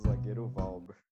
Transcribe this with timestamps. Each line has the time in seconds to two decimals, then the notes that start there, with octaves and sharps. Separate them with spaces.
0.04 B2
0.58 C4